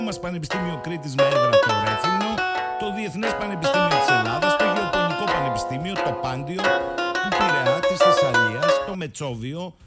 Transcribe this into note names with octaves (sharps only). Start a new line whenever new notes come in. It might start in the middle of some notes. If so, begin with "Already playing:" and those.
Already playing: F3 B3
B2 G#3 B3
B2 G#3 C#5
C#5
D5
C#5
B4
A4
B2 A3 A4
A4
G#4
F#4
B2 A3
C#3 G#3 B3
C#4
D4
C#3 G#3 B3 G#4
F#4
F4
D4
F3 G#3 B3 D4
F4
D4
F4
F3 G#3 B3
C#3 F3 B3
G#4
C#3 F3 B3 F#4
F4
F#4
F3 B3 G#4
A4
B4
C#5
C#5
F3 B3 D5
C#5
B4
D5
C#3 G#3 C#5